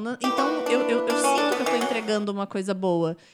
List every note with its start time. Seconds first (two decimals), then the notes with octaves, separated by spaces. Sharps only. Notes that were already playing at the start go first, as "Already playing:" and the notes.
0.24 A#3 E4 G4 B4
0.38 F#4
0.66 D4
1.10 D4
1.24 C#4
1.38 D4
1.52 B3
1.66 E3
1.81 F#3